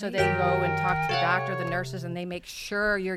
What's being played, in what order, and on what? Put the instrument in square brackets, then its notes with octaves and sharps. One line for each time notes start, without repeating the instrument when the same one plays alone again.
[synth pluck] F#2 G4 [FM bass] D#3 [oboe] A#4 [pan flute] G5
[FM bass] C3 [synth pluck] A4 F5 F#5 [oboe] C#5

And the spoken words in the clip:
So they go and talk to the doctor, the nurses, and they make sure you're